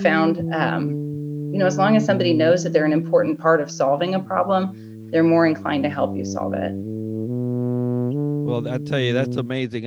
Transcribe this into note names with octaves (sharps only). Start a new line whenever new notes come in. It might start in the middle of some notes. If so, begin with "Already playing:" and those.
Already playing: G3
E3
D3
B2
E3
E3
D3
A2
G2
G2
G2
A2
B2
D3
D3
B2